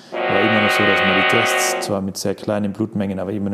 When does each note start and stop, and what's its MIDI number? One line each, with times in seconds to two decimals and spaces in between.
0.14 1.93 46
0.14 1.93 53
0.14 1.93 54
0.14 1.93 60
0.14 1.93 66
0.14 1.93 75